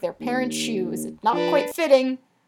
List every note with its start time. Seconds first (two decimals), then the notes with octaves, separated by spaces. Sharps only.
0.21 D#2
1.33 F3 D4 B4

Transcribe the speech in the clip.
their parents' shoes. It's not quite fitting.